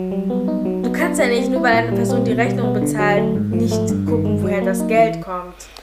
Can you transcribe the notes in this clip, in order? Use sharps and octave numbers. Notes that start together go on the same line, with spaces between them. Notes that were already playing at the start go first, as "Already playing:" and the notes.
Already playing: F#3
G3
B3
D#4
F#3
B3
D4
G3
C4
E4
A#2
G3
C4
B2
G3
B3
D3
F#3
A3
G#2
F3
A3
G2
D#3
G#3
F#3
A#3
D#4
E3